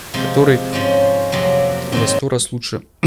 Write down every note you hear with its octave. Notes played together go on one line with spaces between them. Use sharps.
C3 F3 G#3 D#4
G#2 F3 G#3 C#4
F2 C3 F#3 A#3
G#2 D#3 F#3 C4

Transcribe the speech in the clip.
который во сто раз лучше